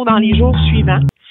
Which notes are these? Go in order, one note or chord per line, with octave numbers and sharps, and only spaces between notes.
A3
D#2
D#2
C#3